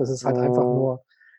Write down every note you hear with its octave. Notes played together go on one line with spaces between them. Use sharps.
B2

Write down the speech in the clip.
Es ist halt einfach nur